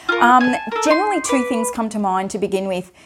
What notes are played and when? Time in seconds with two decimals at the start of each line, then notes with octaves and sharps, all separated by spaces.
0.09 F4 A#4
0.40 G#5 A5
0.72 A4 A#4
0.86 D#4 C6
1.25 B4 D6